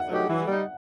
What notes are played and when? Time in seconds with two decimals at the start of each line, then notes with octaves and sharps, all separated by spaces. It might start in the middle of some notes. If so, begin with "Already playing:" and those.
Already playing: F#5
0.09 F#3 A3 D#4 G4
0.28 E3
0.47 G3 D#4